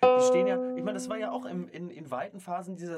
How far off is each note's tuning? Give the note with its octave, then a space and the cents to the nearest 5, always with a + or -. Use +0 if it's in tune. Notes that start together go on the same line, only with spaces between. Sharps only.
B3 +45